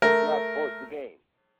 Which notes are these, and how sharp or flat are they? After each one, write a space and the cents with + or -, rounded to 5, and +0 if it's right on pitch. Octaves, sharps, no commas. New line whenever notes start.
A3 +0 A#4 +0